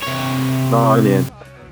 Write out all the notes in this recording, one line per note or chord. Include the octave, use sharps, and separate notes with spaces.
C3 C#5